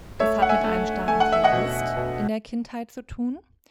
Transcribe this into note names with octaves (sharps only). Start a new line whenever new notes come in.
A3 C#5 E5
F#5
E5 G#5
A3
A3 G#5
F#5
E5
D#5 F#5
B2
B2